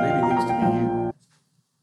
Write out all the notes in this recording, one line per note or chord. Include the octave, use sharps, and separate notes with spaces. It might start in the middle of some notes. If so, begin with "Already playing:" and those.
Already playing: A#1 A#2 F3 D#5 F5 G5
F5
A#5
G5
A#5
G5
A#1 A#2 F3 G5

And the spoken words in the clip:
maybe it needs to be you.